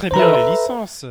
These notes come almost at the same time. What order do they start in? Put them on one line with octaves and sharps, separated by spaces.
C5 A#5 B4 E5 A4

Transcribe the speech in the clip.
très bien les licences.